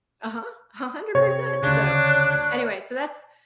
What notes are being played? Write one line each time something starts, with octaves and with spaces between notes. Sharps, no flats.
C3 C#5
D2 C#3 D4 F#6